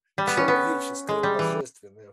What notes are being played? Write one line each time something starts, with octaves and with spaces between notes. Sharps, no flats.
G3
B3
C#4
B3
G#3
G3
E3